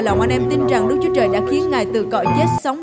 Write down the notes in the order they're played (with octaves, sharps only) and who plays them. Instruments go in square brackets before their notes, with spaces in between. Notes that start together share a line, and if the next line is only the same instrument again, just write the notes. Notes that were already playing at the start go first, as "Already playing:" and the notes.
[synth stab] A#1 F2 B2 [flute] F#4
[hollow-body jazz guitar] E2 A#2 [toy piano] A5 D6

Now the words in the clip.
lòng anh em tin rằng Đức Chúa Trời đã khiến Ngài từ cõi chết sống